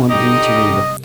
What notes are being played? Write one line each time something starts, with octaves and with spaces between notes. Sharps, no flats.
D3 D#4 G4 D#5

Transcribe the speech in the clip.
ambiente muda.